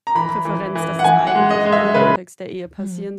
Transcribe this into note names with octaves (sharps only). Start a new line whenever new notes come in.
A#5
E3 B5
E3
E3
F#5
E3 G#5
F#5
G#3
D#5
G#3
E5
C#3 B4